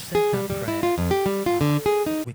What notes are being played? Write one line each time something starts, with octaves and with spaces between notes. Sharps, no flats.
G#4
G3
G3
E4
F4
F2
G4
G3
F4
D3
G#4
D#4